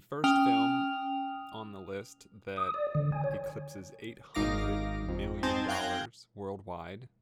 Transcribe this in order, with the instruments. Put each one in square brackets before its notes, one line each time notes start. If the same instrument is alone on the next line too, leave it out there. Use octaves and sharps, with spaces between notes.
[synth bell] C#4 G5 D#6 F6 F7
[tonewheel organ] D#6
D5
D3
G#5
C#5
[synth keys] G#1 D#4 F5 D6 A#6
F2
C4 D#4 C5 G#5 A5
F5 G5 F#6 G#6 A#6